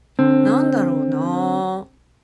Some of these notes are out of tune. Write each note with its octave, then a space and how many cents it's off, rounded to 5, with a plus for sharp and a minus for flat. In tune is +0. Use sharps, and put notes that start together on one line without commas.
D3 +0 C4 +15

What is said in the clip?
なんだろうな